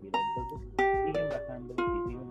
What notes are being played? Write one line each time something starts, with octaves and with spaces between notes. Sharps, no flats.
A#5
G4
D5
F4